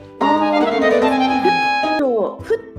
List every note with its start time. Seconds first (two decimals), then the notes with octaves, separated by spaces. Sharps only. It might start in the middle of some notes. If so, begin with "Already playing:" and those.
0.21 G#3 A#5
0.41 G#5
0.52 F5
0.61 A#3 F#5
0.66 E5
0.71 A3 F5
0.81 A3 D#5
0.91 B3 D5
1.02 C4 A5
1.11 G#5
1.19 G5
1.29 G#5
1.42 G#5
1.83 D#4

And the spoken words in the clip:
ああそうなんだ。そうふっ